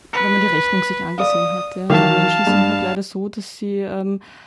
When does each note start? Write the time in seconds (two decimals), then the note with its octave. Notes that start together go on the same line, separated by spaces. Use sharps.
0.13 B4 C#7
1.18 D5 F5 D#6
1.90 D#3 E3 F#3 F5 A5
2.47 G2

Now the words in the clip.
wenn man die Rechnung sich angesehen hat. Ja. Also die Menschen sind halt leider so, dass sie ähm,